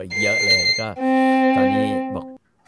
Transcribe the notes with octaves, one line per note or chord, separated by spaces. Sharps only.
C7
C4